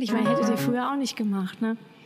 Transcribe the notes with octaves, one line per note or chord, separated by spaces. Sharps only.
G#3 B3
D#3 C#5
G#3 B3
C#3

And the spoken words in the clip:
Ich meine, hättet ihr früher auch nicht gemacht, ne?